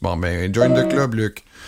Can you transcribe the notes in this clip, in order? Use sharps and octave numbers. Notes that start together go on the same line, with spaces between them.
F#3 E4 D#5